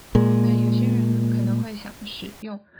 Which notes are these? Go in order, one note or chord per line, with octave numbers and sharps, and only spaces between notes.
A#2 G#3